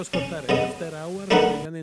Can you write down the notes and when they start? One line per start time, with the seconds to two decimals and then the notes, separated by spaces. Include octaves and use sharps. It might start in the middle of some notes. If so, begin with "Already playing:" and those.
0.14 C#4
0.49 C#3 B3 D#5
1.30 A3 D4 D#4 A#4 B4 F#5